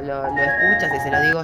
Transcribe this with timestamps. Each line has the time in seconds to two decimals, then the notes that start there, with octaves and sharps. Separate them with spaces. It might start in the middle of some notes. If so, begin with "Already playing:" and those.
Already playing: F5
0.24 G#5
0.36 F5 A#6
0.46 C#5 G#6
0.57 D#5 A#6
0.69 F5
0.91 G#5
1.12 F#5 G#6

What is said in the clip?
lo, lo escucha, si se lo digo